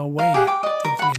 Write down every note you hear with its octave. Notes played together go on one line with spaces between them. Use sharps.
A#4 F5
G4 G#4 F5 F#5
G5 D6
D5 D#5
A#4
F#5 B5